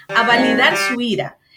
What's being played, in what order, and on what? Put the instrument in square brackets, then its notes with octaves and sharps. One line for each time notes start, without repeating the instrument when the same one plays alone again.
[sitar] G3
[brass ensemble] G#2 F3 G#3 C4 [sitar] F#3
[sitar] G3